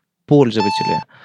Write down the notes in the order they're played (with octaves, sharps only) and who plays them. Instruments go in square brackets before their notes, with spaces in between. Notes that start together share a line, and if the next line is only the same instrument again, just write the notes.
[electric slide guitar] A5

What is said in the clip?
пользователи.